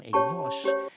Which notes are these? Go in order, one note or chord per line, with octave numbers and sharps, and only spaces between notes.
C#4 G4 C#5 A5 C#6
C#4 G4 C#5